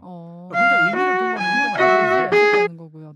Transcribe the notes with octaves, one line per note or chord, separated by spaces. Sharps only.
F5
F#4
G#5
F#4 E5
G#4